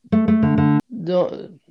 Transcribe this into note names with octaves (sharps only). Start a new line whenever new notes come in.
A3
A3
D3
D3